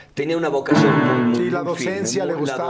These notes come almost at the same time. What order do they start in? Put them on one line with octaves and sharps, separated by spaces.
D3 D#3 A2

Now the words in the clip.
Tenía una vocación muy, muy Sí, la muy firme, docencia le muy- gustaba.